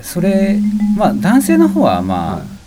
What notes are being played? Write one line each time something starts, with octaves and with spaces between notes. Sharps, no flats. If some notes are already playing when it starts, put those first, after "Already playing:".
G#3
G#3
G#3
A3
G#3
G3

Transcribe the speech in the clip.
それまあ男性の方はまあ、は